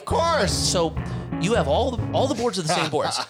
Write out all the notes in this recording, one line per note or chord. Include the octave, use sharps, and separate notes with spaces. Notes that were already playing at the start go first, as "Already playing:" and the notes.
F2
D2 C3 D#3 C#4
B1 F2 A#2
E3 C#4
E2
G#2 C3 C#4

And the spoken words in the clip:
Of course. So you have all the all the boards are the same boards.